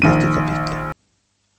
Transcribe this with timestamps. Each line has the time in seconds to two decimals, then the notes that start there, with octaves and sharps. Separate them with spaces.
0.02 A#1 D#3 D#7